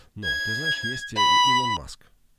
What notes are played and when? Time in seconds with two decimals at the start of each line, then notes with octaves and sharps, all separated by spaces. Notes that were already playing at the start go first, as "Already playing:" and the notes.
0.24 G#6
1.16 B5